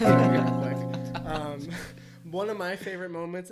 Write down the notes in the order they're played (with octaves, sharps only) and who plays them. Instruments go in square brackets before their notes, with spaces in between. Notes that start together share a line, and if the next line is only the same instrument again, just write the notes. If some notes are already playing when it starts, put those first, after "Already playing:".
[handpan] B2 F3 C#4 C5 E5 F#5